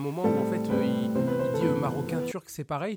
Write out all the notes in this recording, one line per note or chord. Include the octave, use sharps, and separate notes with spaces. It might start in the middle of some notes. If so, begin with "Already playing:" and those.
A2 G3 C4 A4
A2 G3 C4 B4
C3 E3 B3 C5
B4
C5
A4
C3 E3 B3 B4
E3 B3